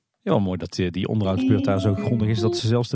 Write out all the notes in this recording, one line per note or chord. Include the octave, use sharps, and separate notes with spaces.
F#4
C4
C#4
E5
G#3
F#2
F4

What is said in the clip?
Ja, wel mooi dat die, die onderhoudsbeurt daar zo grondig is dat ze zelfs de